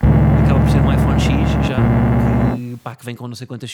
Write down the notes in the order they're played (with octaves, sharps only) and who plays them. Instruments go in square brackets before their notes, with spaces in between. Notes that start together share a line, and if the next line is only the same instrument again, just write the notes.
[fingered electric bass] C#2 A2 D#3
C2 A#2